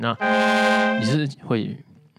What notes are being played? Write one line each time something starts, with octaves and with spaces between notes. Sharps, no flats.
G#3 A3 C5 G5